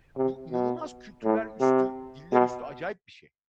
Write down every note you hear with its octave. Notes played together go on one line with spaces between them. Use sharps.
C3
B2
A2
C3
B2